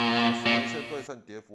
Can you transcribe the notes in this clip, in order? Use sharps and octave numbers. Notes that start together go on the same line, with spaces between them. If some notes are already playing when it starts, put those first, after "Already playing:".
Already playing: A#2
A#2